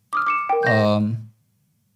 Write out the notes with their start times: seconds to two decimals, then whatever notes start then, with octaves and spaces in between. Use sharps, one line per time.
0.13 D6 D#6 F6
0.27 D6 C#7 E7
0.49 A#4 G5
0.63 G6 A#6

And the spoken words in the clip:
呃。